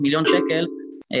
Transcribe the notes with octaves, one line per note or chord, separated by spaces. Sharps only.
C#4 D#4 E4 F#4 G#4 A4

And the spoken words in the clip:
מיליון שקל, אה,